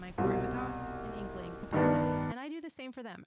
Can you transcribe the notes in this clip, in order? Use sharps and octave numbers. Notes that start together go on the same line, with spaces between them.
C2 B2 G3
G2 D#3 B3 D4